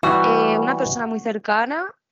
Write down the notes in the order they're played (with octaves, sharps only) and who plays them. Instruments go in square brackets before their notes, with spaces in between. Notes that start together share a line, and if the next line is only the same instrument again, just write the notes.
[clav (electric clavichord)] E3 G3 [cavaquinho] F#4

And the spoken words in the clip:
eh, una persona muy cercana.